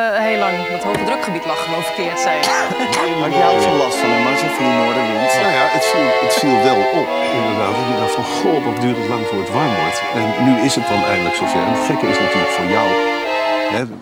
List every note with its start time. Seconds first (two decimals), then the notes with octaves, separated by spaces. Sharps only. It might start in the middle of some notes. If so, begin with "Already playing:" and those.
0.19 F4 A4 C5 F5
0.82 B3 D#4 G#4
1.44 E4 G#4 B4 D#5
2.06 C4 F4 A4 C5
2.68 F4 G#4 B4
3.30 G4 A#4 C#5 F#5
3.94 A3 C#4 F4 A4
4.56 D#4 G#4 C#5 E5
5.17 G4 C5 E5 A5
5.80 F#4 A4 C5 E5
6.43 G4 C5 E5 A5
7.04 B3 E4 G#4 C#5 F5
7.67 B3 D#4 G4 A#4 D#5
8.28 B3 D4 F#4
8.91 D4 F4 A#4
9.53 F#4 B4 D5 F5 G#5
10.15 B3 E4 G#4
10.78 F4 G#4 C5 F5 G#5
11.40 A3 C4 D#4
12.02 C#4 F#4 A4 D5 F5
12.65 D4 F4 A#4 D5
13.27 D#4 G#4 C5 E5 A5